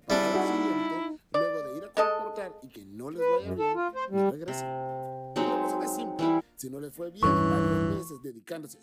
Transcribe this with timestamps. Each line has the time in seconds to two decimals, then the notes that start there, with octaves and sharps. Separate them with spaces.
0.10 G3 C4 D4 E4 G#4 E5
0.33 D#4 F#4 G#4 E5
1.34 D5
1.97 G#3 A4 D#5
3.19 B4
3.41 F#2
3.59 A4
3.74 F4
3.95 C5
4.10 G3
4.48 C3
5.36 F#3 G#3 C4 D#4
6.19 E3 G3 E4
7.23 D1 G2 E3 C#4 C#6